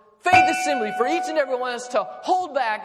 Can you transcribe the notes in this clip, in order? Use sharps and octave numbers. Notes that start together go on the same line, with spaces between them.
F#5 D7 E7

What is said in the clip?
Faith Assembly, for each and every one of us to hold back.